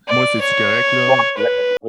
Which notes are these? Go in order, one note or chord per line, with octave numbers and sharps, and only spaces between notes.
D5
C#5
B4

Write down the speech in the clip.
Moi, c'est-tu correct, là?